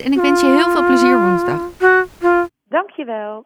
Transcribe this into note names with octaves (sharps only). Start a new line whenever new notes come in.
F#4
F4
F#4
F4